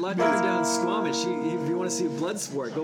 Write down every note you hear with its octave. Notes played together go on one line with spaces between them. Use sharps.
A#3 E4 A#4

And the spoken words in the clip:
lot mayors. different down in Squamish. if you want to see a blood sport, go